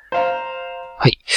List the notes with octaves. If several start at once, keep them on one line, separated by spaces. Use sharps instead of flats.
C5 F5 A#5